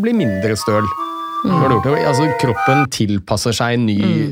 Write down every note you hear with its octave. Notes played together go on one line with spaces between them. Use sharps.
D5 E5
A#5 C#6 D#6
E4 D6
G5 C6 C#6
A#4 B4 F5 A#5
G5 D#6 E6 F#6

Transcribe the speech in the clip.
bli mindre støl. Mm. du har gjort det. Altså, kroppen tilpasser seg en ny